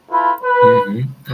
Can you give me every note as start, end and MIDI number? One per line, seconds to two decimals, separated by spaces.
0.12 0.32 64
0.12 0.32 65
0.12 0.32 69
0.12 0.32 71
0.12 0.32 83
0.44 0.84 71